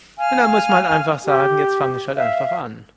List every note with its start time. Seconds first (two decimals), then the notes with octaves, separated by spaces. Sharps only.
0.18 F5 G#5 F6
1.25 G4
2.16 E5 F5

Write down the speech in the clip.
Und dann muss man halt einfach sagen, jetzt fange ich halt einfach an.